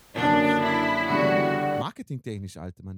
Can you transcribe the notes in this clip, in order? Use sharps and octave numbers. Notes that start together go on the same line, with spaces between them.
F#2 D3 A#3 D4
E4
E2 D3 G3 F#4